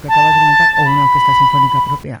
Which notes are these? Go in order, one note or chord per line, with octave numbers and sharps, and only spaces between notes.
A5
B5